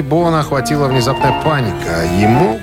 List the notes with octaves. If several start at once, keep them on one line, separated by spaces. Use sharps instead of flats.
D#2
A#3
C#2 A#5
A#5
A5
C#3 A#5
A#5
C#2
C#2
F#5
F#3 A5